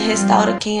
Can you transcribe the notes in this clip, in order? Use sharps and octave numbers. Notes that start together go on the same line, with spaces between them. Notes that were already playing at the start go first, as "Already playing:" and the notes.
Already playing: F3 C4 F4
G3